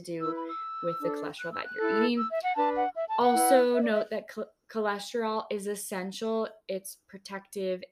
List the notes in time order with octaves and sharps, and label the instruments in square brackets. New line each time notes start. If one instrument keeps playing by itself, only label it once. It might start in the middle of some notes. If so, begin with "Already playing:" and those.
[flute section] E4 B4 E6
B5
E6
D4 A4
F#6
E6
F#6
E4 A4
E6
E5
F#5
D4 B4 A5
F#5
E5
A5
F#5
E4 B4
E5
D5
E5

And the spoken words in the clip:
do with the cholesterol that you're eating. Also, note that cholesterol is essential, it's protective,